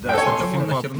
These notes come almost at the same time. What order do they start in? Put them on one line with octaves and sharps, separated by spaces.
G5 A4 C#5 G#5 C6